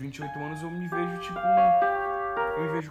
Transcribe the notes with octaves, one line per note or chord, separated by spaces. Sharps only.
G#5
G4
F5
C#5
G4
A#4